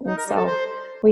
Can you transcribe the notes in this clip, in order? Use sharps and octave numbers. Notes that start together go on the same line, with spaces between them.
D#4
A#4
G3
A4
C5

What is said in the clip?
And so we